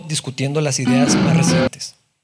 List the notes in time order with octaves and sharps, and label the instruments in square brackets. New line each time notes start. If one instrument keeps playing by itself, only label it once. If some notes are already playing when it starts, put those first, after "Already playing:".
[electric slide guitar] B3
D3 F#3 G3 A3 D#4
E3
B3 C4 F#4 C5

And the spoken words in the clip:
discutiendo las ideas más recientes.